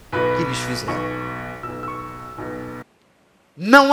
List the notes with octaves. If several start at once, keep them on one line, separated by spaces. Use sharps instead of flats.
B1 B2 B4
B1 B2 C#6
B1 B2 E6
E6
C#6
B1 B2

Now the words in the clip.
que lhes fizeram. Não